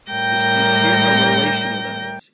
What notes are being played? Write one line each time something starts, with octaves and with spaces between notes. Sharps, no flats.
A2 G3 A#4 G5 G6 A#6